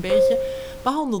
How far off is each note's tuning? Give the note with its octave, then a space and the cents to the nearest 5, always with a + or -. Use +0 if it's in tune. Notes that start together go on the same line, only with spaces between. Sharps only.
C5 +25